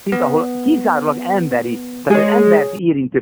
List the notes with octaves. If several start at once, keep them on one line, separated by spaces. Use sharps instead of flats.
B3
G#3 G#4 C#5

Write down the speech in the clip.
szint, ahol kizárólag emberi, tehát az embert érintő